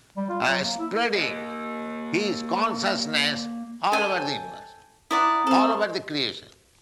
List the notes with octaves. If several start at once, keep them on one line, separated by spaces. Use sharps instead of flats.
G3
F4
F#3
A#3
E4
A#3 D#5
A4 G5 G#5
E4 D5 F#5 A#5 D#6
C4 A4 F5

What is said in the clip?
uh, spreading His consciousness all over the universe, all over the creation.